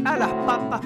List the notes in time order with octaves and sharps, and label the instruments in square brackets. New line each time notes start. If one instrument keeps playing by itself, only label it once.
[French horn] A2 [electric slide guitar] F#4 C5